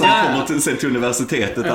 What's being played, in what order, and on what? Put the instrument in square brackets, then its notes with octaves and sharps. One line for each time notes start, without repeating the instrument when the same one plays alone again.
[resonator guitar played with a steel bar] A#5